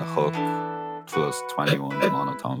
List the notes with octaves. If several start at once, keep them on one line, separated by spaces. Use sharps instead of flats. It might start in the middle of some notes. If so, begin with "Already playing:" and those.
Already playing: E3
B3 D4 A4
F#4 B4 F#5
G#3 E4 B4 E5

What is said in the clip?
the hook plus 21's monotone